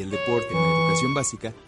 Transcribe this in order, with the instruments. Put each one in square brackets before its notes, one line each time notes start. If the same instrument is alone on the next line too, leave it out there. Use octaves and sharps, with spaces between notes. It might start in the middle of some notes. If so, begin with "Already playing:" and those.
[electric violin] C#5
[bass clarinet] E3 [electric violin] C#6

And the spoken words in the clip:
el Deporte en la Educación Básica,